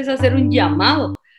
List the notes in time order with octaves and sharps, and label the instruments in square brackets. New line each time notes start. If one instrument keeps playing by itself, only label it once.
[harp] G2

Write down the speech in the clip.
es hacer un llamado